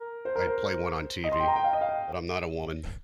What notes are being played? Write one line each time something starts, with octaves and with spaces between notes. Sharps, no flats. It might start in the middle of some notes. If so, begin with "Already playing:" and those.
Already playing: A#4
C5
A#4
C5
D#5
C6
G5
A#5
G5
F5
D#5
F5
G5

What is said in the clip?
I'd play one on TV but I'm not a woman.